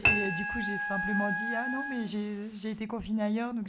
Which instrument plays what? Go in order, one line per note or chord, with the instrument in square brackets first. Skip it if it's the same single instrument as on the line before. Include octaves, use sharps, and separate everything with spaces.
[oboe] G#5 [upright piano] E7